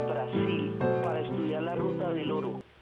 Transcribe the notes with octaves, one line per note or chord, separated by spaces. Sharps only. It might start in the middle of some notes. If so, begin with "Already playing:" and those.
Already playing: B2 A3 D5
A2 E3 G3
B2 F#3 A3 C5
C3 G3
C3 E3 G3 B4
C3 G3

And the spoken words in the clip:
Brasil para estudiar la ruta del oro.